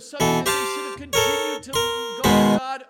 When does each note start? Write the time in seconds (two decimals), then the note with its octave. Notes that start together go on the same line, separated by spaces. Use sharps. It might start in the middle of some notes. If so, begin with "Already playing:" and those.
0.20 B2 E3 A4
0.46 G4 C5 F5 G5 A5
1.13 A4 A#4 C#5
1.73 A#4 C6
2.24 B2 D#3 G#3 B3 C5